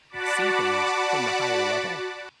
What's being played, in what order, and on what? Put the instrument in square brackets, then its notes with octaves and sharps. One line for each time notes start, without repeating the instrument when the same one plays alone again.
[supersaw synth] F#4 D5 F#5 A5 B5 D6